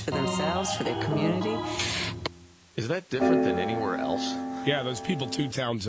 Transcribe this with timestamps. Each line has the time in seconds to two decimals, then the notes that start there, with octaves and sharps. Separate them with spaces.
0.12 F2 F#3 D#5 A#5 C6 F6
0.55 D#5 F5 G5 G#5
0.85 E4 G4 A#4 F#5 G#5
1.11 G#2 E3 G#3 D4 D#4
1.41 D#4 F4 G#5 B5
1.78 F2
3.19 F2 A3 F#4 D5 F5 D#7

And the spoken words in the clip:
for themselves, for their community. Is that different than anywhere else? Yeah, those people two towns